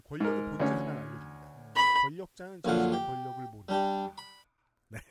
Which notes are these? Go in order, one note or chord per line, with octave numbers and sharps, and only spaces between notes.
G#2 A#4
D2 C#4
B5
A#1 F#2 D3 F4 F#5
G4
G3 D4 G4
B5